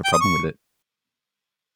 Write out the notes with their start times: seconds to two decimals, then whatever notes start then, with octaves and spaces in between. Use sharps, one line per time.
0.05 G5
0.13 D#6
0.21 C#6